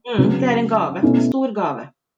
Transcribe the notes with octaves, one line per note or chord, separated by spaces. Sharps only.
C#3 F#3 B3
B2 A3 C#4 E4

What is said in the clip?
Mm, det er en gave. En stor gave.